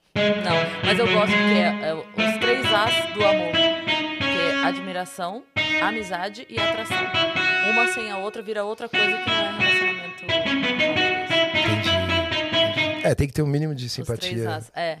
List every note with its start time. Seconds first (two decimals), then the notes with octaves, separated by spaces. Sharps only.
0.16 G#3
0.51 E3
0.84 F#3
1.06 F#3
1.28 G#3
2.19 A3
2.42 F#4
2.64 E4
2.87 E4
3.20 D#4
3.54 E4
3.88 D#4
4.21 C#4
5.57 D#4
6.58 E4
6.92 F#4
7.14 E4
7.36 F#4
8.94 F#4
9.28 E4
9.61 F#4
10.29 E4
10.47 C#4
10.63 B3
10.79 D#4
10.96 F#4
11.30 E4
11.54 D#4
11.64 E4
11.86 E4
12.09 E4
12.32 D#4
12.54 E4
12.77 D#4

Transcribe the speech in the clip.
Não. Mas eu gosto porque é, é os três As do amor. Que é admiração, amizade e atração. Uma sem a outra vira outra coisa que não é relacionamento amoroso. Entendi, entendi. É, tem que ter um mínimo de simpatia As, é.